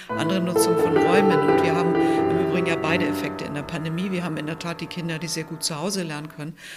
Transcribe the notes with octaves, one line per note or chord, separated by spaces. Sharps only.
A2 B4
E3
A4
G2 A4
G4
D3 A4
B4
F#2 G4
E3
G4
F#2
F#3
G2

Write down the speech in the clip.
andere Nutzung von Räumen. Und wir haben im Übrigen ja beide Effekte in der Pandemie. Wir haben in der Tat die Kinder, die sehr gut zu Hause lernen können.